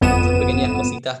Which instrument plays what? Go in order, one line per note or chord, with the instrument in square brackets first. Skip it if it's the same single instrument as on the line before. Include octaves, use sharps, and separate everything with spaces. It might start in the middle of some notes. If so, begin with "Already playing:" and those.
[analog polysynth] G1 F2 B3 D#7 E7